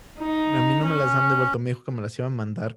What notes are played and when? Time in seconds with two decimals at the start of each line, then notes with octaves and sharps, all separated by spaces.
0.19 D#4
0.84 C#4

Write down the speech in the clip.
A mí no me las han devuelto, me dijo que me las iba a mandar